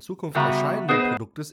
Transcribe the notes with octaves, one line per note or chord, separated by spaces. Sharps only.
C#3 G3 B3 F#4 E5 A#5
B3 G#4 B4 C5 D#5